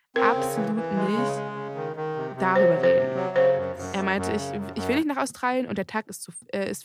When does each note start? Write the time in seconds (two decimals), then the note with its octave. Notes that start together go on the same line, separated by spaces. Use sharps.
0.16 C4 A#4
0.35 C#3
0.55 E3
0.75 E3
0.96 G#3
1.15 C#3
1.36 G#3
1.56 C#3
1.75 D#3
1.96 D#3
2.16 C3
2.36 C3
2.56 F#3 C5
2.76 C3
2.83 C5
2.95 C3
3.15 F#3
3.36 C#3 C5
3.56 F#2
3.76 F#2
3.96 F#2
4.16 F#2
4.35 C#3
4.56 F#2
4.76 F#2